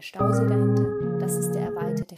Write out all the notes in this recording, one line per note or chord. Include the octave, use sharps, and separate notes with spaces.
A#2 G3 C4 G#4
A#4
G#4
C#3 F3 A#3
C#3 E3 G#3 A#4